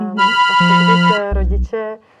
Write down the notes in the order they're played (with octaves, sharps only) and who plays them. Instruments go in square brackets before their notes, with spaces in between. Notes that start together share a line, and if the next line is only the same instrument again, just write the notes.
[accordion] B5 F6
[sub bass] F3
B1